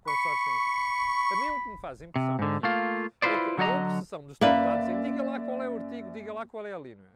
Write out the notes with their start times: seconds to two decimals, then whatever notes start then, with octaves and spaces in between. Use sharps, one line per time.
0.08 B5 C#6
2.16 C3
2.39 G#2 D3
2.63 A3 A#3 F4
3.22 E4 F4 A4 B4 C5 D5
3.57 D3 F#3 F#4 C#5 D#5 A#5
4.41 F#2 A#3 B4 D5 E5